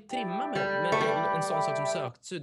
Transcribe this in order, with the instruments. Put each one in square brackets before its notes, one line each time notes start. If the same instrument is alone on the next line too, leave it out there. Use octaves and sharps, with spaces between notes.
[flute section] E4 G4 D5 G5
[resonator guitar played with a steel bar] G3 [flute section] A4 D5 G5 B5
[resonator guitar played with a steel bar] A3
[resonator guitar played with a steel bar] G3 [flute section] B4 G5 B5
[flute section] A4 E5 G5 B5
G4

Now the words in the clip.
trimma med, med eh, en sån sak som söksug.